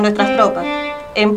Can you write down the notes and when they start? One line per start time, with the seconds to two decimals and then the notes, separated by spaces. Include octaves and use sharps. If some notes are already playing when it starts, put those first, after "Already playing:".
0.19 C4
0.61 D4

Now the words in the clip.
nuestras tropas, en